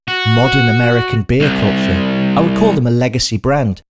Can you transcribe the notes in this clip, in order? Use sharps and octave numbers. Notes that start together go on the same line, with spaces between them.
F#4
C2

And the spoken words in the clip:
modern American beer culture. I would call them a legacy brand.